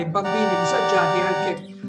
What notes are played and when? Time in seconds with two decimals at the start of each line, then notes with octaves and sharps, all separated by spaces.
0.24 G4 D5 F#5 A#5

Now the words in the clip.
ai bambini disagiati e anche